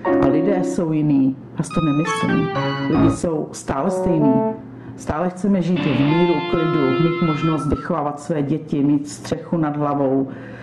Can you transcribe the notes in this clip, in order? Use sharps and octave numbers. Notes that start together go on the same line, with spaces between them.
C#4 D#4 F4 F#4 C#5 A#5
D#6
A4 C#6 G#6
G4
C#3 B5 F#6
A1 F#2 D#6
F#3
A3
C#2 D4
F4 A5
E6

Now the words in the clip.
a lidé jsou jiný. Já to nemyslím. Lidi jsou stále stejný. Stále chceme žít v míru, klidu, mít možnost vychovávat své děti, mít střechu nad hlavou,